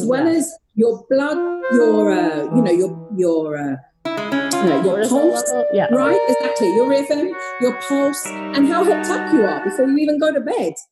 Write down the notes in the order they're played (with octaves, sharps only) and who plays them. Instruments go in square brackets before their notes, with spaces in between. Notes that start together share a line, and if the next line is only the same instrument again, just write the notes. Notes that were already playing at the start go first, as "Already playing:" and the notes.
[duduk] F4
C5
D#4
E3
[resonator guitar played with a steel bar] E4
G#3
C#4
F4
E4
[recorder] D5
[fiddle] A#4
[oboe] F#4 [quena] C#5
[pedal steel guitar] G3 A#4 E5 [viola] D#4
[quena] F#4 [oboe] A5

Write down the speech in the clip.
mm-hmm. well as your blood, your, uh, you know, your, your, uh, uh, your pulse, yeah. right? Exactly. Your rhythm, your pulse, and how hyped up you are before you even go to bed,